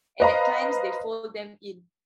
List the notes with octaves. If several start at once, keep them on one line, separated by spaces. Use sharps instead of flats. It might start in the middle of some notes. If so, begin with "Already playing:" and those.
B4 C5 D#5 F5 A#5 B5